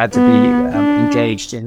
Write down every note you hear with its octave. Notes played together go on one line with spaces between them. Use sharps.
B3
D4